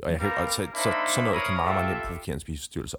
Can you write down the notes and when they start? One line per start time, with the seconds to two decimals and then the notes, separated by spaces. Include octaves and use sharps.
0.20 G3 A#3 C4 A#4 B4 A#5
0.74 A#3 D4 D#4 C5 E5 B5
1.33 A#4 B4 C#5 F5 B5 D#6
1.64 F4 G4 A4 E5